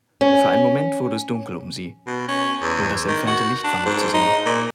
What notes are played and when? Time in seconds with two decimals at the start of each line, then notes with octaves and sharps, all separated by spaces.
0.21 C#4
2.07 B2
2.28 C#4
2.62 E2
3.08 D#3
3.27 F#4
3.64 D4
3.86 G#2
4.14 D#4
4.46 A#2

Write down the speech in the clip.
Für einen Moment wurde es dunkel um sie. Nur das entfernte Licht war noch zu sehen.